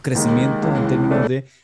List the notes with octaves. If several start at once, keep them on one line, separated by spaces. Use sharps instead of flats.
D#2 D#3 G#3
C#2 C#3 E3
C#3 E3 A3 D4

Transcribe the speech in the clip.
crecimientos en términos de